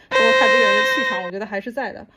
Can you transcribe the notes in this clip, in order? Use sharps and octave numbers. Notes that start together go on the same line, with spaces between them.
C5 A#6